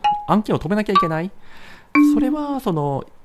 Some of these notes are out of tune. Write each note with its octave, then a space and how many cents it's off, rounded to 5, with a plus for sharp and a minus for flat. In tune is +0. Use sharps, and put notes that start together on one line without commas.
G#5 +0
D6 -25
D4 +0